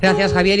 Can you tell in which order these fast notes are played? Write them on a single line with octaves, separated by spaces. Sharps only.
F#3 G#4 G3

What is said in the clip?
Gracias, Javier.